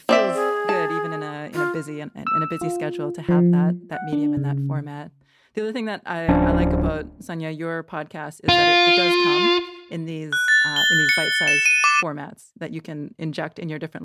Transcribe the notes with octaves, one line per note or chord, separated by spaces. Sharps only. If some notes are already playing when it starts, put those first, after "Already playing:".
C4 D5 E5
G#4
A5
F4
E6
F4
F3
F#5
D4
C#3
D1 F3 C#4 D4
F4
F#6
A6
G7
C#7
E7
D#7
D6